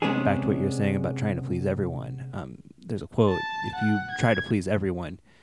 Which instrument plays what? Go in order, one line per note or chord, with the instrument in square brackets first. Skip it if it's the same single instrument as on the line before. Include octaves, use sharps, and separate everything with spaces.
[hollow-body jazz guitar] C3 G#3 B3 C#4 D4 G#4
[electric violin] A5
F#5
G#6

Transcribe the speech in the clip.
Back to what you're saying about trying to please everyone. Um, there's a quote: "If you try to please everyone,